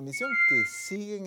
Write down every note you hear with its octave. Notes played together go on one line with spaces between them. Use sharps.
C#7
F6
C7